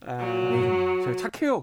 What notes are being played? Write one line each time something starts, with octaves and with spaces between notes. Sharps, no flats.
F#3